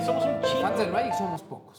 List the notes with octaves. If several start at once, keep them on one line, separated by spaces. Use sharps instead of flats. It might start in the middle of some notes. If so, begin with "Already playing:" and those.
Already playing: A2 E3 F5
E5
E5
D5
C5
C5
D5
F5
A5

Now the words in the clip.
Somos un Los chingo. fans del Magic somos pocos.